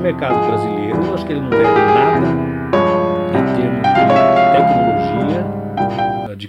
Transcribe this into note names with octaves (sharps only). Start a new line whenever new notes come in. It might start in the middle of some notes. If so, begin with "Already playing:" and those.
Already playing: F2 C3 E3
G#2 F3 G#3 G#4
E2 E3 G3
G2 E3 G3 A#4
G#4
G4
G#4
E2 C3 E3
G2 F3 G#3 C#5
C2 C3 G3
G5
C2 C3 F3 G#3 F5
C#5
E5
F5
C#2 C#3 F3 G#3
G#2 G3
C2 A#2 G3 G5
G5